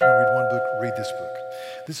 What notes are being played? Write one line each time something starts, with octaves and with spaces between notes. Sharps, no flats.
C5 E5 F#5 F6